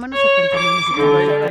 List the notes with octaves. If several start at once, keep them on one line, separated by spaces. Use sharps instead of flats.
C#5
D6
D3